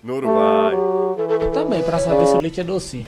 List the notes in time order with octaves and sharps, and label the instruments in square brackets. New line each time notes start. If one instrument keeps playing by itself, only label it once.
[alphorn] A3 [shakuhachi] G4
[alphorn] F#3
[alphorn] E3 [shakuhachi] A4
[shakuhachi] A4
A4
A4
B4
C#5
[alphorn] C#3 [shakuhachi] D5